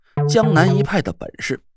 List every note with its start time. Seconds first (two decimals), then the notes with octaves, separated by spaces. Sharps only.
0.17 D3
0.43 D#3
0.56 C3
0.67 C#3